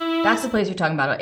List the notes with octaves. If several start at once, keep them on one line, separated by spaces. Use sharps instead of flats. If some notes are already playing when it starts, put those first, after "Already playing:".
Already playing: E4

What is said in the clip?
That's the place you're talking about.